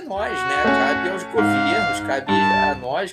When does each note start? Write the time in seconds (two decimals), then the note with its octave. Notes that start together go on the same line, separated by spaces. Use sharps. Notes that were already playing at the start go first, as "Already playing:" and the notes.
0.17 F#4
0.64 A3 C#4
1.38 G#2 F5
2.29 G2 A5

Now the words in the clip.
nós, né? Cabe aos governos, cabe a nós,